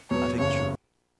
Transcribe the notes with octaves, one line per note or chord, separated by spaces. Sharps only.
E2 B2 F#3 B3 C#5
F#1 E2 C#3 C#5